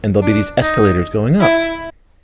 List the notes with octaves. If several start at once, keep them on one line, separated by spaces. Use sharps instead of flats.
D4
D#4
E4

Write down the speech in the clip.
And there'll be these escalators going up,